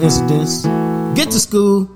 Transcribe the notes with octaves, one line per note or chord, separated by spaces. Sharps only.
E3 B3 F#4
E3 A3 F#4
A2